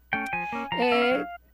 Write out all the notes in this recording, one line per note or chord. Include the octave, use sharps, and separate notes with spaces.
A3 C#4 G5
F3 G#5
A#3 C#4
F3 A#5
A5
A#3 C#4 E5
F5
F#3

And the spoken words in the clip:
é,